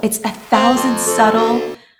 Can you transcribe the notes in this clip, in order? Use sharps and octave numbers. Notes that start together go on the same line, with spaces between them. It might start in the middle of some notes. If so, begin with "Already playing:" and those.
C4
F2
F2 A4
D2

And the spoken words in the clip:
It's a thousand subtle